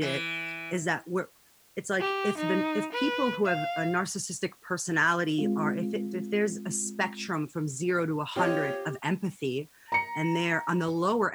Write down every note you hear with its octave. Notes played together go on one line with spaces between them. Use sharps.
E3
G4
D#4
B4
F5
G#3 C4 F4
C4 F4 G4 C#5 D#5
A#5 C#7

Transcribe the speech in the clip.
it is that we're, it's like if the if people who have a narcissistic personality are if it, if there's a spectrum from 0 to a 100 of empathy and they're on the lower